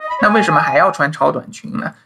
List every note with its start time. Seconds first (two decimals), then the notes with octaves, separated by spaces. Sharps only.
0.01 D#5
0.10 B5
0.19 C#5
0.29 G#5